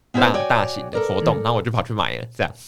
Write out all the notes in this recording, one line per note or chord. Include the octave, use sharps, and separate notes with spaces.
B3 C#4 E4 F#4 C5 E5
F#4 C#5 D5 G5 G#5
A4 A#4 D5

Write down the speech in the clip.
大大型的活动，然后我就跑去买了，这样，